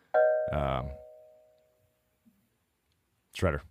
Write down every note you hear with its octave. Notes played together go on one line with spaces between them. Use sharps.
B4 C#5 D#5 F#5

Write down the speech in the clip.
Um, Shredder.